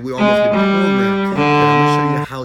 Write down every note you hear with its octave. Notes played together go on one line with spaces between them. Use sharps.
G#3
G3
D3